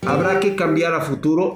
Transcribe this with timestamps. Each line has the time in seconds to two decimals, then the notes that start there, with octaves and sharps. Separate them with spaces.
0.03 G3
0.08 C4
0.14 C#4
0.20 G4